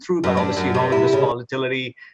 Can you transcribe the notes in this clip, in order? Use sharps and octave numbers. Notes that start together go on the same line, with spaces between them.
F#2
D4
F#2
C3
E4
C#3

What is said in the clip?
through. But obviously, in all of this volatility,